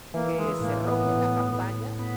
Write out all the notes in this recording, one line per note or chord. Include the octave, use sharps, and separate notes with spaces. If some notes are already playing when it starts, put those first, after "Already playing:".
E3 A#3
G#3
A2 A#3
B3
A2
A2
B3